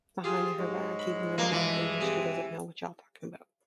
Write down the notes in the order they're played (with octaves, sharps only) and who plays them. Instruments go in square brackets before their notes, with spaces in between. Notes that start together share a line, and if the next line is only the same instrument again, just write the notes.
[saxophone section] F4 G#4 [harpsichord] G4
[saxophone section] G#2 F#3 G#3
[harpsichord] B5
[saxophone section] G2 B2 G#3 [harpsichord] F3 F5 [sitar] A#3
[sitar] E3
[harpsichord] C4 G4 G#4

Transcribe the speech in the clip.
behind her back, even though you think that she doesn't know what y'all talking about.